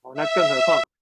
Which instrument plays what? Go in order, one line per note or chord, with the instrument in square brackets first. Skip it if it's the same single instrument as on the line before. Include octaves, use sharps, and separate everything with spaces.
[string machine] E5